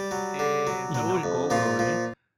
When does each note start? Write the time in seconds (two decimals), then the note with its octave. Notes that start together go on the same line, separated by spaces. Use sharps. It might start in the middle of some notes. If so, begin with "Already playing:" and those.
Already playing: G3 G4
0.11 F#3
0.39 D3
0.67 F#3
0.95 F#3
1.24 F2
1.50 A#2 F3 F4
1.79 F3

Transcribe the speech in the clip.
Eh, Saúl. no cobro, ¿eh?